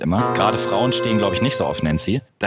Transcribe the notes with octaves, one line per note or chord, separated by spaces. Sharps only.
B2 G#3 A#3 B3 F4 C5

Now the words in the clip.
immer. Gerade Frauen stehen, glaube ich, nicht so auf Nancy. Da